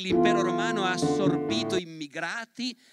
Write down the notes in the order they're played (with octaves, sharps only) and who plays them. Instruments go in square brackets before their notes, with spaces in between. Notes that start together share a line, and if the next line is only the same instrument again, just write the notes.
[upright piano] E3 [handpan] B3 F4 A4
[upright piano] D3
D3
A2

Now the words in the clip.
l'impero romano ha assorbito immigrati